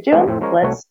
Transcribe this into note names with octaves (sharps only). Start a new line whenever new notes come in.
E3 F3 G#3 A3 B3 D4
F2 A2 C4
F3 G#3 C#4 A#4 C#5
C2 A3 F#4 C#5